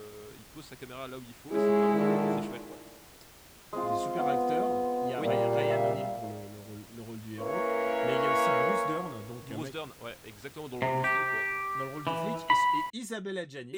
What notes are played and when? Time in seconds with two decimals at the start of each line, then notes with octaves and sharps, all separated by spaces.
1.51 G#3 C#4 E4 G#4
1.95 A#2 D3 D#3
3.73 G#3 C4 F4
4.15 B3
5.19 A#2 G3 A#3
5.68 E5 F5
7.39 A#3 C#4 E4 A#4 B4 C#5
10.82 C3
11.04 G4
12.07 E3
12.50 B5